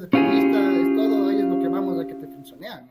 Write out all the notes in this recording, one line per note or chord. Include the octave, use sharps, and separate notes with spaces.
C#4 E4 F4 G4 G#4 G#5